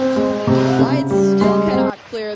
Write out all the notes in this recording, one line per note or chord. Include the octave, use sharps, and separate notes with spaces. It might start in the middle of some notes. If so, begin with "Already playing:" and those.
Already playing: C4
G#3
C3
C#3
G3
G#3
C4